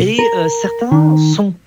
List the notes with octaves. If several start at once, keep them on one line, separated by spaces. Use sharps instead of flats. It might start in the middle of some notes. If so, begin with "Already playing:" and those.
A#4
D#3